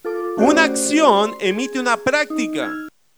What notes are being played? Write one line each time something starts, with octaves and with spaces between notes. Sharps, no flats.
F4 A4 D6
A3 C#4 F#4 G4 C5 D5
C6
G#4
D#4
E6 F6 G#6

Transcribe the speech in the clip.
Una acción emite una práctica.